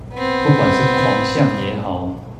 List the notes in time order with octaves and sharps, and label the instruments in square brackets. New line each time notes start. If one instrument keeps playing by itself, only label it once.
[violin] B3 C4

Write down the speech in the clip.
不管是狂象也好，